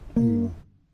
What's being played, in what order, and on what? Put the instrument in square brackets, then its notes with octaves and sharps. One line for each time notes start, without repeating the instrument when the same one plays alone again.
[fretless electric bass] A#3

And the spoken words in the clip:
أيوه